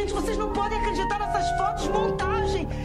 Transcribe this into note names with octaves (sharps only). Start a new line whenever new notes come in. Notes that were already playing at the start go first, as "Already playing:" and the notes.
G3 D4 F4 C5
A#2 A#5
B1 F5 F#5
E3 G3 A3 G4 C5 C#5
B1 G4 G#5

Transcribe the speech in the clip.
Vocês não podem acreditar nessas fotos, montagem.